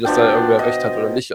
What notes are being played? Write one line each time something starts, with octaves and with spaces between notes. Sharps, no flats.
B2 F3 D4 G5
D#5